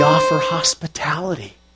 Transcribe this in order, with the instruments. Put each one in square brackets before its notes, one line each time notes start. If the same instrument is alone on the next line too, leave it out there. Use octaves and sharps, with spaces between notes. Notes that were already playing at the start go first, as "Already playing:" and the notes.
Already playing: [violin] C5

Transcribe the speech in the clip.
offer hospitality